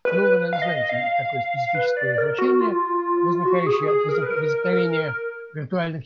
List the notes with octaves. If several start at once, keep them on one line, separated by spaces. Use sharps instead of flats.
B4
F5
D#5
F5
B4
D5
A#4
F#4
F4
F#4
G#4
G#4
A#4
B4
A#4
A#4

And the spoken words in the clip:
ну, вы, наверное, знаете, такое специфическое излучение, возникающее от возникновения виртуальных